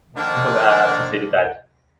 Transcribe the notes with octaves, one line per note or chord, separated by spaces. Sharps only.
D3 D#3 F3 A#3 D4